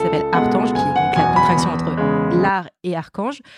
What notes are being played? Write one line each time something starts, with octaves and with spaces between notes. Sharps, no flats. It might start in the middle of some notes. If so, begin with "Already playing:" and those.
Already playing: C#2 A4
B2 G#3 B3 F#5
F#1 G#5
F#5
E2 B2 G#5
B5
E2
C#3 G#3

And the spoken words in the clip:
s'appelle Artange, qui est donc la contraction entre l'art et Archange.